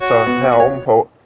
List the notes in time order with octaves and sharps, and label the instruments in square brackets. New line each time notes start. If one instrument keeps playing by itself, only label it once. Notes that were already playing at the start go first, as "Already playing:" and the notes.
Already playing: [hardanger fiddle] F#4 [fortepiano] C#5
[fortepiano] B3
C#5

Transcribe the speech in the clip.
Så her ovenpå,